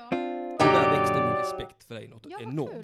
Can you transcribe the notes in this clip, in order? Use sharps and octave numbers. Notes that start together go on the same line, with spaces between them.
C4 D4 F4
F#2 A#2 D3 F#3 D#4 G4 D5